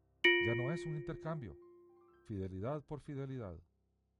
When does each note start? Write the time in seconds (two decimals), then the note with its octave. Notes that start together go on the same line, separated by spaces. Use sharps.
0.24 F4 A#6 C#7 D7 F#7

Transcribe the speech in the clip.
Ya no es un intercambio, fidelidad por fidelidad.